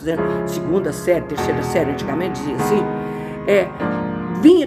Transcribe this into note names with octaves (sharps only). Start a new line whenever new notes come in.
C#3 F3 G#3 C#4 E4
E2 B2 G#3
D#3 G#3 B3
G#2 F3 A#3 D4